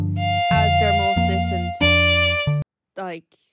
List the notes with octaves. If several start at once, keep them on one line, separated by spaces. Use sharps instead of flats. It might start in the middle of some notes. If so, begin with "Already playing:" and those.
Already playing: G2 D3 F3 D4
F5
F2 D3 F3
F2 F3 A#3
F2 F3 D4 D5
D3